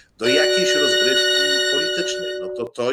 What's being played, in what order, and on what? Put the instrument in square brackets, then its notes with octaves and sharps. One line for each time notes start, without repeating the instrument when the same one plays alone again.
[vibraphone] F#4 D5 [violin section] F#6 A#6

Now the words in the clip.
do jakiejś rozgrywki politycznej. No to to